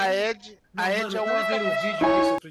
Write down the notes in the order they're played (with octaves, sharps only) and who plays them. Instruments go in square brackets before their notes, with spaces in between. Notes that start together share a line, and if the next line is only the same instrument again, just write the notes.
[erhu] E5
[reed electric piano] D#4 E4 G#5 [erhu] C#5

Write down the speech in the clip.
A Ed, Não, a mano, Ed é a eu tava vendo um vídeo disso outro